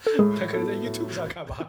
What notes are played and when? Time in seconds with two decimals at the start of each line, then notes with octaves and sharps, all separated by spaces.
0.07 A4
0.19 A2 G#3 G#4
0.53 F#3 B3 E4 A4
0.86 A2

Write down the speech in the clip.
他可能在 YouTube 上看吧。